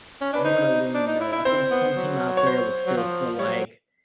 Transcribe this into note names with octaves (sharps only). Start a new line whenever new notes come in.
C#4
D4 B4
D#4 C5
D4
D#4
E4
E4
C4 C5
B3
F#3
C#5
C5
F#3
F3
G3 C#5
F#3 C5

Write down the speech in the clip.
I'm gonna lean no. I think some team out there would still feel like